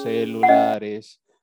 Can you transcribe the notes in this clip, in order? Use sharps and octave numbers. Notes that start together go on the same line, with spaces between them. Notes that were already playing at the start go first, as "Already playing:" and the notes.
Already playing: C#4 G#4 C#5
F#5
C#4 B4 D#5